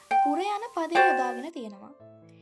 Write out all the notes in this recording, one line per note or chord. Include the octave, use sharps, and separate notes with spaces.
G5
F#4 C5 D5 G5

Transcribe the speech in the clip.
පුර යන පදේ යොදාගෙන තියෙනවා.